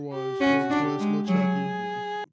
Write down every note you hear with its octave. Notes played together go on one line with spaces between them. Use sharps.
G4
C#4 F#4
D4
G4
G#3
F#3 G#4